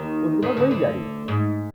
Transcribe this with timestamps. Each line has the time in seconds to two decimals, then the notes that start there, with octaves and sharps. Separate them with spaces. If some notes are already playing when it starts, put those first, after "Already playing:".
Already playing: D#2 D#3
0.42 D#2 D#3
0.57 D2 D3
0.71 D2 D3
1.28 G#2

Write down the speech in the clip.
اس کے بعد وہی جاری۔ ہے